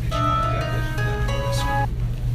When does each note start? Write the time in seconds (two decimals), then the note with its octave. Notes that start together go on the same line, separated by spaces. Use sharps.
0.11 D4 D#5 E5
0.43 F4
0.61 D#4
0.98 G#4
1.28 C#5 B5
1.57 C#4 D#4 G#4